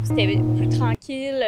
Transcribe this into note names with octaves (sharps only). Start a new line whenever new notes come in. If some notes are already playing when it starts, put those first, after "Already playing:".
Already playing: A2
A#2 D#4
A#2
A#2